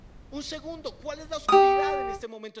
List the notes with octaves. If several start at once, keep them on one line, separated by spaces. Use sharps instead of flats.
G4 D#6